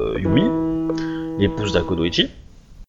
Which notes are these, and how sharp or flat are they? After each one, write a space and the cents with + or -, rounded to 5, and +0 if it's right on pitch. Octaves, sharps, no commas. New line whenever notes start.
E3 -30